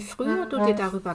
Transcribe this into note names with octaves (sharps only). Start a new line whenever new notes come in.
A3
G#3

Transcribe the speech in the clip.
früher du dir darüber